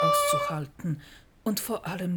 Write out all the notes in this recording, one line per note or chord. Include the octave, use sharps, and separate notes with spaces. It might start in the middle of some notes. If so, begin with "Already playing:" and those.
Already playing: D5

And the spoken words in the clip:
auszuhalten, und vor allem